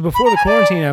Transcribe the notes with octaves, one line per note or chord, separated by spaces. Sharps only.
B5
A#5
G#5
D5